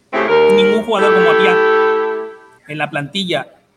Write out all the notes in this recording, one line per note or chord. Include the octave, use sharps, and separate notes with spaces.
A2 C#3 A3 C4 E4 G4
D#2 A#4
A3 E4 G4 A4